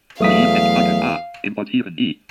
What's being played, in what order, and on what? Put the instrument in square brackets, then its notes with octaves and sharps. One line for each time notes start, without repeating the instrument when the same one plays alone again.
[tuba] E2 [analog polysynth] F#3 [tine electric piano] A3 D#6 B6 [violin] F5